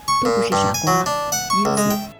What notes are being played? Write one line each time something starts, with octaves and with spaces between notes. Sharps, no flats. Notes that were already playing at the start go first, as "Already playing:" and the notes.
C#6
A#2
G2
G#5
F#3
D4
F#5
C#6
C#2
G#3
G5